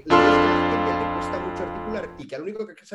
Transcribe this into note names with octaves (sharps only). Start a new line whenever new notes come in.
F2 D4 F4 A4 C6 F6